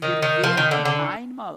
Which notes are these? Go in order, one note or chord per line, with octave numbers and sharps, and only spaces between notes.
D#3
D#3
F3
D#3
D3
D3